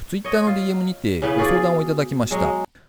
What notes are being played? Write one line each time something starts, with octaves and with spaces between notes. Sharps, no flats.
C#5 D#5
F4
C#3 E3 B3 B4
F4 F#4 G#4 D5
F#3 G#3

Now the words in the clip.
Twitter の DM にてご相談をいただきました。